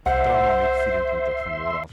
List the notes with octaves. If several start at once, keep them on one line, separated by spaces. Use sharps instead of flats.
C2 C5 E5 F#5 C6